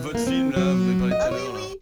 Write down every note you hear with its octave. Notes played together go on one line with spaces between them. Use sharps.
A#3
C4
F#3
D#5
C#5